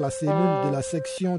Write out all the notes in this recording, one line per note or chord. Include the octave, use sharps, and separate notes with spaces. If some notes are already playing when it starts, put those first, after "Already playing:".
Already playing: C5
G3 D5
C5
D5
C5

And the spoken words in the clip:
la cellule de la section